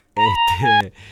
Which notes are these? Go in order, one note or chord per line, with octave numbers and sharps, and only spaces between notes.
A#5
B5
A#5
G#5